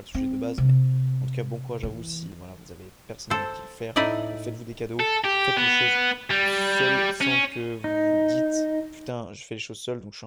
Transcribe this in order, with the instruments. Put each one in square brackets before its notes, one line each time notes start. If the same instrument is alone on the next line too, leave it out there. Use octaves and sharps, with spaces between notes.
[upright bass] C4
C3
E3
[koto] A4 C5
A2 D#4 E4 D5 D#5
[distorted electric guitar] A4
G4
B3
G3
C#4
[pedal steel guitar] D#4